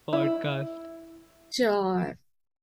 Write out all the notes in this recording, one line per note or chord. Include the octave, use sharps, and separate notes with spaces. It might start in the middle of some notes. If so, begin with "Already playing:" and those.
E4